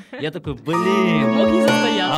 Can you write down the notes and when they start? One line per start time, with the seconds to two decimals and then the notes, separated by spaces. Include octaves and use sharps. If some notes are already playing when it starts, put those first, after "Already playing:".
0.73 A2 A#5 D6 D#6
1.20 C#5
1.68 D4